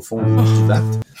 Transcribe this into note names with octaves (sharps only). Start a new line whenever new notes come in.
A2